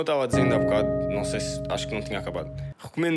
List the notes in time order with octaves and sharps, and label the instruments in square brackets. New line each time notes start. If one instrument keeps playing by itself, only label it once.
[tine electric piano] B1 F#2 C#3 D#5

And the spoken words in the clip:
eu estava dizendo há bocado, não sei se acho que não tinha acabado. Recomendo